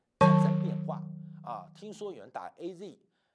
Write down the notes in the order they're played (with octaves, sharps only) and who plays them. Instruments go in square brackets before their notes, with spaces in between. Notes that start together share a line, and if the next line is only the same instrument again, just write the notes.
[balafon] D#3 F#3 C#5 A5